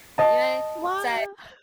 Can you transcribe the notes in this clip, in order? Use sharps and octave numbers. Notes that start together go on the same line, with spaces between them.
D#5 A5